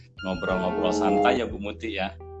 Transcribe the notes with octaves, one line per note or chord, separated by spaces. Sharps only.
F6
A3
G#2
G2 F5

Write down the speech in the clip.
ngobrol-ngobrol santai ya Bu Muti ya.